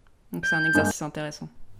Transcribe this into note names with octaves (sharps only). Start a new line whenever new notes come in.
G6
G2 G#3 A#3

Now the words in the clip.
Donc c'est un exercice intéressant.